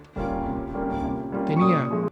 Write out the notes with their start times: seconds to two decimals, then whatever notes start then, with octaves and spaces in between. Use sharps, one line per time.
0.16 G3 A#3 C#4 F4
0.44 C3
0.74 G3 A#3 C#4 F4
1.03 C3
1.32 G3 A#3 C#4 F4
1.57 C#6
1.61 A#2 D#6
1.91 F3 G#3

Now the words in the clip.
Tenía